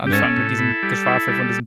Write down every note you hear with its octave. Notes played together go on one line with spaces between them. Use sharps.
G4
C#4 A4
A2
E4
G3
E4
G3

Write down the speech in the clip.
anfangen, ja. mit diesem Geschwafel von diesem